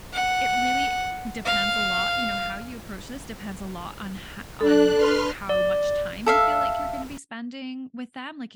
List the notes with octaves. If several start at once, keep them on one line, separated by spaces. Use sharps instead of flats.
F#5
F5
D4 A4 F#6
B4 C6 F6
D5
A4 E5 F5